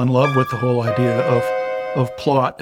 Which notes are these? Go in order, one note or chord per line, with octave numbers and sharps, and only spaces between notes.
D6 G#6
C5 D#5 F#5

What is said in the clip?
in love with the whole idea of of plot